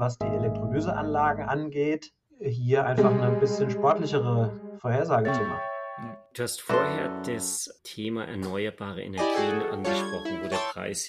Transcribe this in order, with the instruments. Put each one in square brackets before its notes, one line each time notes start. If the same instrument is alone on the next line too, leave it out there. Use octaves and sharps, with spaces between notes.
[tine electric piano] G#1 G#2 G#3 A#3 G#4 E5
[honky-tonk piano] G3 G#3
[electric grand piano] C#5 E5 G5 [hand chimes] C#6 A6
[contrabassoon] F#2 [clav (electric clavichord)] E4 D5 [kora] F#4 A4 [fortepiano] B4 C6
[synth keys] E4 G4 D5 D#5 G#5
F#4 G#4 A4 G5
G3 D4 F4 A4 C#5
G#6
E4
C#5 G5 A5 C6 D6 E6